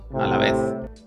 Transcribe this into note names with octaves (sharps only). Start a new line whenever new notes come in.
A2 C3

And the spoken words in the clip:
a la vez.